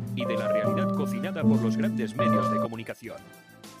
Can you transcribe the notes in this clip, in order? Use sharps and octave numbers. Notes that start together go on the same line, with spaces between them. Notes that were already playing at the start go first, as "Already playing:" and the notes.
Already playing: A#2 G3
D5
C5
D#5
A#2 G3 D5
A#2 A3
A#2 A3 D5
C5
D5